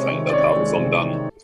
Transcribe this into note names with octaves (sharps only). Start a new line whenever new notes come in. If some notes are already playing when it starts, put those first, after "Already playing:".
Already playing: C3 G#3 C4 C#5
D#3
D5
C4 C#5
G#3
C3
D#3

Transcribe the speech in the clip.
verändert haben, sondern